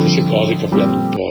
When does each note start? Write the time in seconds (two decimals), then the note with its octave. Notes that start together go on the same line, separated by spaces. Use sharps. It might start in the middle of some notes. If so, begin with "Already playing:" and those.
Already playing: D3 F3 G3 C4 F4 A4
0.72 A#2 G3 C4 G4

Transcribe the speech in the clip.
stesse cose cambiando un po'